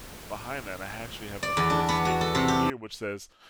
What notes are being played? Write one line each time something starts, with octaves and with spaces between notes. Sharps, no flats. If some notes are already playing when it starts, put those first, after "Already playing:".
D5
E2
D4
B3
F#4
A4
C3
G4